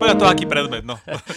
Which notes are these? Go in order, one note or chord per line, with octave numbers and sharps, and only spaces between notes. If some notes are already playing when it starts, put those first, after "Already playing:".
Already playing: A#3 D#4
G#3
D#3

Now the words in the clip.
podľa toho, aký predmet, no.